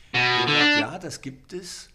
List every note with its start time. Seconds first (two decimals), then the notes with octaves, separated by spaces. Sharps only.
0.15 B2
0.48 D3
0.60 D4